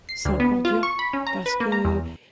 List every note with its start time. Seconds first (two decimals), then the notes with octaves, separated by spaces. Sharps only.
0.09 C7
0.25 D2
0.40 B3
0.65 F4
0.83 C#6
0.99 B5
1.13 C#4
1.27 A#5
1.46 B4
1.60 A#3
1.72 A#5
1.85 E2